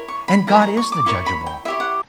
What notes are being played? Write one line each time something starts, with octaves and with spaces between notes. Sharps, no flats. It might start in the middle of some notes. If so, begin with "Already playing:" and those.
Already playing: E4 A#4 C#5
C#6
B5
E4 A#4 C#5 A#5
B5
A#5
C#6
D6
E4 A#4 C#5 C#6
B5
G5
E4 G4 C#5 E5
F#5